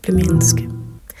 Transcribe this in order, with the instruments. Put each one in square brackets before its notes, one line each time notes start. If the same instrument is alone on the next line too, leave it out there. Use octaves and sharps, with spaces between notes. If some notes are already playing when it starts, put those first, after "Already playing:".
[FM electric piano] F#3
E2
D#3
E3
A#2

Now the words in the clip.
blev menneske.